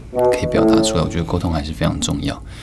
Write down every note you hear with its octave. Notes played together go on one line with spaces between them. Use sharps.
B2
A2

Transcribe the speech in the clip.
可以表达出来？我觉得沟通还是非常重要。